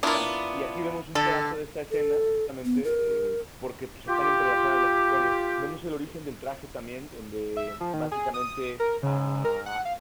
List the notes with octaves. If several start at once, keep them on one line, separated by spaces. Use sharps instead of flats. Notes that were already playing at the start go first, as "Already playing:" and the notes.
A#3 B3 D4 E4 F4
D3 A4
A4
B3
A#4
F4 G4
E5
F3
D#3
G#4
D#6
A#4
C#3
C#3
A#4
F#5
F5